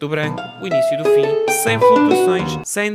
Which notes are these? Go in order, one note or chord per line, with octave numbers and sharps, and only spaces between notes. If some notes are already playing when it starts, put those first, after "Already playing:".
B1
F5
E5
G#4
A4
G5
A2
B4
D4
F#4
D#2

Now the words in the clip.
do branco, o início do fim, sem flutuações, sem